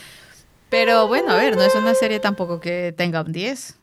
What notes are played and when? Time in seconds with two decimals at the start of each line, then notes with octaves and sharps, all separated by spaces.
0.73 C5
0.87 B4
1.15 G4
1.29 A4
1.57 C5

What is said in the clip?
Pero bueno, a ver, no es una serie tampoco que tenga un 10.